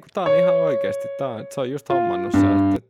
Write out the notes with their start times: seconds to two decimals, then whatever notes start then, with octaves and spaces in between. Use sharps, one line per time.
0.26 C#5
1.90 F4
2.34 G2